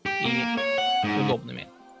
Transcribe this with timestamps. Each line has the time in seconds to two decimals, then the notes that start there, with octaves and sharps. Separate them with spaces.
0.06 G4
0.25 A#3
0.57 C#5
0.78 F#5
1.04 G#2